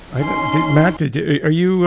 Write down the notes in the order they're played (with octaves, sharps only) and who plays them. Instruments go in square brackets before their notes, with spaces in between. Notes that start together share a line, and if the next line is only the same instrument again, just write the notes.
[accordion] C#4 [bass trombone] D#4 [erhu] C6